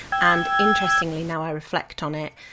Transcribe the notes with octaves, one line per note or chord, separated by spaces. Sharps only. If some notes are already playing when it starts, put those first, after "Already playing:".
G5 E6 G#6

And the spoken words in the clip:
And interestingly, now I reflect on it,